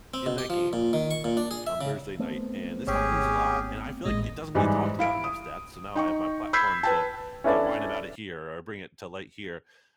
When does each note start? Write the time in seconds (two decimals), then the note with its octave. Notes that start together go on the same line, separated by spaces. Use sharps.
0.14 C4
0.26 B2
0.38 G4
0.50 F3
0.73 A#2
0.93 D#3
1.11 C#6
1.24 A#2
1.37 D4
1.51 G#4
1.67 E5
1.81 C#3
2.19 A3 B3 C4
2.87 G#1 C#4 G4 G#4 C#5 G5
4.05 A1 A#2 G#3 D#5
4.55 G#2 E3 G3 G#3
4.99 E4 F5 D7
5.24 D#6
5.95 D#4 G5 C#6
6.53 B5 E6 G6 G#6 B6 C7
6.83 B4 G5 A5
7.44 C#4 D4 E4 A4 B4 D5